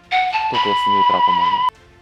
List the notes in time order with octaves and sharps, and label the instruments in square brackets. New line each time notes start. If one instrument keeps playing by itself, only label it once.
[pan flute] F#5
A5
B5